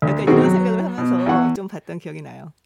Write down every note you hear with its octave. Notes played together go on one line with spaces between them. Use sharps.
D2
B2 D#3 C4 F#4 G#4
F#3
B2
E2 E3 F#5 C#6